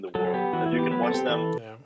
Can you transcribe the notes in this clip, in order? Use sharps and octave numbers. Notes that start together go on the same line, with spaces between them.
F#3 A4
B3 G4
E3 F#4
E4
B3
G4
F#3 B4
A4
C4 G4
E3 A4